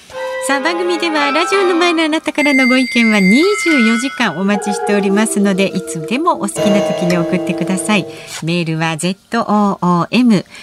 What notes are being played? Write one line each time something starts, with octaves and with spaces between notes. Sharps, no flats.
C5 B5
G#3 C#5
A4 G5
C4 C#4 D6 D#6
C7
C7
C#7
C7
E6
F#6
G#4
G#4 A#4 F#5 G#5
G4
E4
A#4
A2 D#3 E3